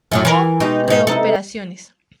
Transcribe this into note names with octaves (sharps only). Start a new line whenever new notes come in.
F#2 A2 F#3 F4
E3 A#4
B2 G#3 D#4 G4
G#2 D#4
C3 D#4 E4 A4